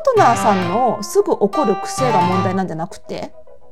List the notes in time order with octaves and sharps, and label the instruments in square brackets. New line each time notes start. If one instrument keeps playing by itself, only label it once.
[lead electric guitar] C3 [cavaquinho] G4
[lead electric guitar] G2
A2
[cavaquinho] F4
G4
[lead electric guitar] D3 [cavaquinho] G4
[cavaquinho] A4
[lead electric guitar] A2 [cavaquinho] F4
[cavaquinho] G4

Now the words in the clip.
トナーさんのすぐ怒る癖が問題なんじゃなくて